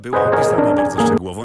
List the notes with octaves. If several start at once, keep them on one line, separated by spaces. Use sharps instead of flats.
G#4 B4 C5 D#5 F#5
G#4 A#4 C#5 D#5
D4 A#4
G#5
A#3 G#4